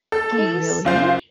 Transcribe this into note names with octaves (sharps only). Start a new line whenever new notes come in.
A4
F#1 F4 C5 G#5